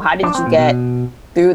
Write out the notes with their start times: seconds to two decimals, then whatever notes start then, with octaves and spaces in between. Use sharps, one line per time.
0.23 D4
0.35 C4
0.46 A#2
0.58 B2